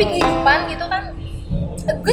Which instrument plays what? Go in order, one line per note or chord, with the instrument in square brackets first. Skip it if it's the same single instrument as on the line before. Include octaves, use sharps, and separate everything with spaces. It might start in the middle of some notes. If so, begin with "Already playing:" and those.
[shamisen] E3 C4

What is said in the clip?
Iya. kehidupan gitu kan gue